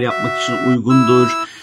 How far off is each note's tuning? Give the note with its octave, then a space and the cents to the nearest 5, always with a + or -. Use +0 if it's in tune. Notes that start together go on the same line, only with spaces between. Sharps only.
F#4 +0 E5 +0
E4 +0 E6 +0